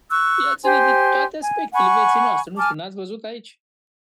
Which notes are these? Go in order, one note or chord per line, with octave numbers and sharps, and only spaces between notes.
C#6 E6 F#6
G4 C5 G#5 C6
G#5
F#5 G#5 B5 C#6
G#5 A5 D6 F6